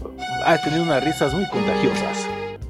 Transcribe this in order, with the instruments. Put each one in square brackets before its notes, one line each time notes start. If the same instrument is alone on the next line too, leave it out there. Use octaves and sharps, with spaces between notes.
[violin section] F#5
[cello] G3 [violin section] G#4 A#4